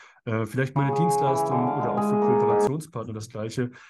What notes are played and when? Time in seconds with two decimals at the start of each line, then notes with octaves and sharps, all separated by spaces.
0.76 C#3
0.93 G#4
1.26 E3
1.51 D3
1.67 F5
1.81 G#3
1.97 G#4
2.22 A#3
2.49 G#2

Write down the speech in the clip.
äh, vielleicht meine Dienstleistung oder auch für Kooperationspartner das gleiche